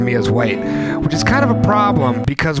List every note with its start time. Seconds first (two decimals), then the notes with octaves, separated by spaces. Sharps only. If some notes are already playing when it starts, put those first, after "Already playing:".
Already playing: G3 B3
0.13 G3
0.38 A3
0.64 D3
0.88 E4
1.14 A2
1.38 B3
1.63 A2
1.88 B3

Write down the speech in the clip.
me as white which is kind of a problem because